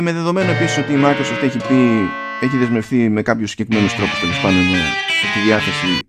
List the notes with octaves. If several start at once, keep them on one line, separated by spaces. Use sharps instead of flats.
A#2 D3 F3 C5 D#5 F#5
F#3 G#3 D#4
A3 C#4 F4
A#2
G#2
D5
C#3
G#4
G4
E4
G#3
D3
B4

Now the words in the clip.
με δεδομένο επίσης ότι η Microsoft έχει πει έχει δεσμευτεί με κάποιους συγκεκριμένους τρόπους τέλος πάντων για τη διάθεση